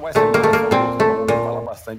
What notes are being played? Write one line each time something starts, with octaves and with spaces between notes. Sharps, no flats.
A#2 A3
A#3
A3
A#3
A#2 C4
A3
A#2